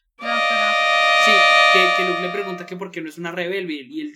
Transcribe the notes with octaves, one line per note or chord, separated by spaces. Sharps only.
D5 D#5 F5